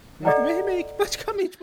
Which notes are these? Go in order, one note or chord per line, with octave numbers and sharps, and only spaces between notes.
A4 D5 D#5 F#5 G5 A#5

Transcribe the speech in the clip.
É o primeiro remake, praticamente.